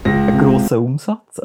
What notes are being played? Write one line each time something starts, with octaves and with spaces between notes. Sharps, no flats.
C#2 A#6
C3